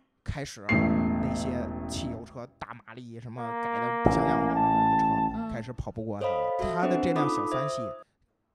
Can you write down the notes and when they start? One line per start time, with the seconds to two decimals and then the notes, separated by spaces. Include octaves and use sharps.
0.69 E1 A1 A3 C7
3.40 A#3
4.06 A1
4.56 A5
6.21 A4 C5 C#5 D#5 F5 B5
6.59 F#4 A4 E5
6.83 C4 D4 B4 C5 F#5
7.16 D#4 F4 A4 B5 D6 D#6
7.51 C5 E5 D#6 G#6